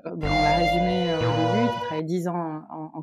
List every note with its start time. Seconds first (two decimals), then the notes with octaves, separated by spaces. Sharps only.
0.23 G1 F5
0.78 B4
1.21 A#2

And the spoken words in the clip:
euh, bon, on l'a résumé euh, au début, tu as travaillé 10 ans en, en